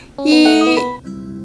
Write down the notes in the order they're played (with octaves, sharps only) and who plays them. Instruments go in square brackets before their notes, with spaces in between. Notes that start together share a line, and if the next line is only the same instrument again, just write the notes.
[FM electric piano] C#4
B3
[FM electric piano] A3 [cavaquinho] F#5
[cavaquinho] D#6
[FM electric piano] B3
[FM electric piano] B3 [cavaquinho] B5